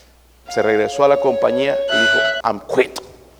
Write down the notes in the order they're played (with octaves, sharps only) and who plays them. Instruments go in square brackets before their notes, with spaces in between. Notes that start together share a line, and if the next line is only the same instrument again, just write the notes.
[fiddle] F5
C#5
[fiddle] C#5 [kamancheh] E5 F#6